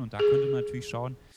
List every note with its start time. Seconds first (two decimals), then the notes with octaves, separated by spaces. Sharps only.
0.19 G#4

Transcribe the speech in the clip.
Und da könnte man natürlich schauen,